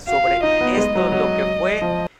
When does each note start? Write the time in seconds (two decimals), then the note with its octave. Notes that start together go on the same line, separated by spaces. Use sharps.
0.08 F#4 F5
0.26 F4
0.43 D#4 D#5
0.61 B3
0.77 G#3 D#5
0.95 F#3
1.12 F#3
1.81 F3